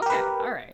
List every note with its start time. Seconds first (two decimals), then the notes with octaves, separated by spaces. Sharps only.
0.02 A#4
0.06 G4
0.10 B4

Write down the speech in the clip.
okay. All right.